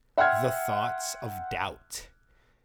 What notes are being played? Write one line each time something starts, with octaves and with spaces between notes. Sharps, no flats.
E5 F#5 G5 C6 F6 G#6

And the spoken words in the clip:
the thoughts of doubt.